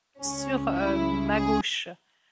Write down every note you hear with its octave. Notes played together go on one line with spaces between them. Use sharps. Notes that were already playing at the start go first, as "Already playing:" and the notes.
C#2 C#3 G#3 C#4
E4
G#4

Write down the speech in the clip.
sur euh, ma gauche,